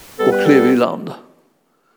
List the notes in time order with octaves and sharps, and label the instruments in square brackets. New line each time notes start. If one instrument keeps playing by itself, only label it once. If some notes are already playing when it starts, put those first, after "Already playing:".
[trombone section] G3 B3 [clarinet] A4
[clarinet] B4
A4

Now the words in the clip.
och klev i land.